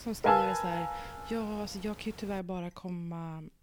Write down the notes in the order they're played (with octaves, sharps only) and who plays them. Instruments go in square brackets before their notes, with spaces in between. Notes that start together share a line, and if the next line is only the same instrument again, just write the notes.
[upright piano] A#4 B4 F5 G#5 A5 E6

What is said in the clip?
som skriver så här, ja, alltså jag kan ju tyvärr bara komma